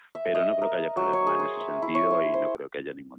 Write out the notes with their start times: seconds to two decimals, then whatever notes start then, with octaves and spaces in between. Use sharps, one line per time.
0.15 E5
0.35 D#5
0.62 A#4
0.97 F#3
1.13 C#5
1.27 G#4
1.40 C6
1.61 E5
1.82 E4
1.95 C#5
2.11 C6
2.34 C5